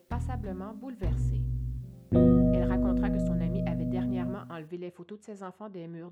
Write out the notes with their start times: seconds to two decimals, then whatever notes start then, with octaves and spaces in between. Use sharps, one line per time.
0.11 D#1
0.44 G3 C4
1.03 A#1 B2
2.12 G1 B2 F3 B3 D#5